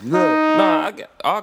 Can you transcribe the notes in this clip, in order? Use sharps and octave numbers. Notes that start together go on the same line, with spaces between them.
D#4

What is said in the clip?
Look, Nah, I, get- R.